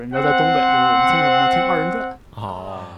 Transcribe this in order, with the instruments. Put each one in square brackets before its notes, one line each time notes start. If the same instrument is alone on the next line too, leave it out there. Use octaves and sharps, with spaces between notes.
[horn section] C4 F#5